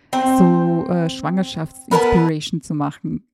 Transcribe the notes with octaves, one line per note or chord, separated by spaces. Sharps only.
C4 G5
B3 A#4 B4 A5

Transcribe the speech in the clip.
so äh, Schwangerschaftsinspiration zu machen.